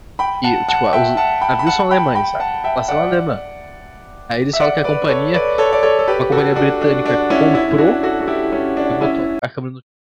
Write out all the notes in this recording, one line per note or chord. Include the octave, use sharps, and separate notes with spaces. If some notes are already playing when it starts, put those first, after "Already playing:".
G5 B5
F#5 A5
F#5 A5
E5 G5
F#5 A5
G5 B5
B5
F#5 A5
G5 B5
G5 B5
F#5 A5
E5 G5
D5 F#5
E5
D5 F#5
B4 D5
A4 C#5
B4 D5
A4 C#5
D5
A4 C#5
A4
G4 B4
F#4 A4
D4 F#4
D4
D4
C#4 E4
C#4 E4
D4 F#4
F#4 A4
F#4
E4 G4
C#4
D4
C#4 E4